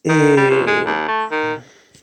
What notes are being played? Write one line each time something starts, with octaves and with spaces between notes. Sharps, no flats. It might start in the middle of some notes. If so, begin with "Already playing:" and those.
D#3
G3
C#2
G#3
D#2
A3
D#3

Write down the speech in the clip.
eh,